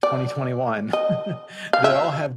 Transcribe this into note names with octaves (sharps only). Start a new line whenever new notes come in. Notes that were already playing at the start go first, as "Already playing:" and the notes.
D5
D#5
F5
E5